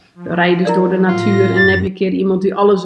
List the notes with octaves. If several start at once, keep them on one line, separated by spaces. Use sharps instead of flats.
F3
E4 A#4 D5
A2 F4 A#6
F#2 A6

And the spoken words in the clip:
dan rij je dus door de natuur en heb je een keer iemand die alles